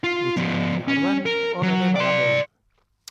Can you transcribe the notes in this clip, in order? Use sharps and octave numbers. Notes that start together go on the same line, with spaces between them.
F4
F3 B3
C#4
A#4
F#3
D5 C6